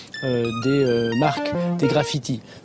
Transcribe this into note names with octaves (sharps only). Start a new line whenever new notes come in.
A6
D#6
F6
G6
A#5
F5
D4
F3
A#4